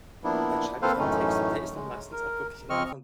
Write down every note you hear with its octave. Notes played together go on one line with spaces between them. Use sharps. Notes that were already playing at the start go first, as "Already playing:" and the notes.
F3 A#3 B3 D4 E4
A#3 C4 A4 B4 C5 F5
F#2 A2 E3 A3 C#4 D#4
G#3
A#4
F3 C4 D#5 C#6 F6